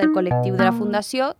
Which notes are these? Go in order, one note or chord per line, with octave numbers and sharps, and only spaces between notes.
D#4
B2
A#3